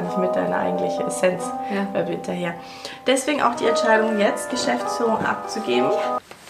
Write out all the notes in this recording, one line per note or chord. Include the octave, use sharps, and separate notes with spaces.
G#3 B3
C4
D4
C4
B3
B3 C4
D#4
D4
F4
B4
B4
G4 G#4
B4
G4
G3
G#3
B3